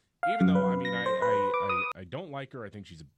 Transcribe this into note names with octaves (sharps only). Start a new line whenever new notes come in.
F5
F#2
B4
A#6
C5
B4
D6
D#6